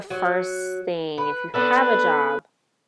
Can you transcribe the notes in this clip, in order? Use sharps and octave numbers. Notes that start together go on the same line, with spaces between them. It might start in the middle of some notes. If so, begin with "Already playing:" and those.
F#3
B4
B3 D4 A4 B4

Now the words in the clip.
first thing, if you have a job,